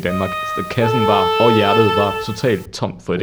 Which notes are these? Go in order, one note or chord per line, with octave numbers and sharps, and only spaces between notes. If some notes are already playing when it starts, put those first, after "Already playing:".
D#5
A4